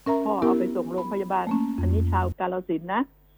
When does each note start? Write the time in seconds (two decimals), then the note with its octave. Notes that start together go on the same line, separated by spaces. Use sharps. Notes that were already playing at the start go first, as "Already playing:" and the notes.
0.06 C#4 A#4 E5 A#5
0.42 B3 E4 G4 A#4
0.98 B5
1.47 A3 A#3 C#4
1.78 F2